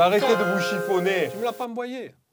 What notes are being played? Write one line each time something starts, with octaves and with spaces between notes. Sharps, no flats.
F4 G#4 C5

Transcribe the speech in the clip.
Arrêtez de vous chiffonner. Tu me l'as pas envoyé